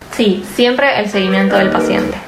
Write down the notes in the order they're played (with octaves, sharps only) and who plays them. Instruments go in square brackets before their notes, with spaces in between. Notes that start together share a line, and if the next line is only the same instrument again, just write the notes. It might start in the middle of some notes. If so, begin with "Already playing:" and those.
[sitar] G4 A#4 C5
[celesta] B4
[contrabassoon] D#2 [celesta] C#5 F6 F#6 [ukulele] D#5
[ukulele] A4 B4 [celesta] F6 D7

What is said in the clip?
Sí, siempre el seguimiento del paciente.